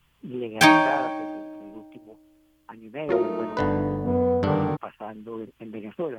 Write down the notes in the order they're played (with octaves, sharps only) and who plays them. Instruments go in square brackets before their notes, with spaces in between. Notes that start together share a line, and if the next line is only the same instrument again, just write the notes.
[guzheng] D#4 C#5 G5
[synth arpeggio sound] F#3 F4 A#4 [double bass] A3 D#4
[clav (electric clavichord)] G1 D3 B4
[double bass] F#2 [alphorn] B3
[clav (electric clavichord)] G2 D4 [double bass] D3 D#3